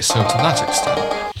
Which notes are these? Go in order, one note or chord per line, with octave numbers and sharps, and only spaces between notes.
F3 F5
D#5
F3 F5
F3 G5
D4
D4 G5
G5
G#3 D5
G#3 A#4
G#3 G#4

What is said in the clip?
So to that extent,